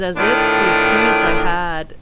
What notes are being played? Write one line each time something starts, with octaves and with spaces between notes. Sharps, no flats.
A2 D#3 D4 F4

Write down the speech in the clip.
as if the experience I had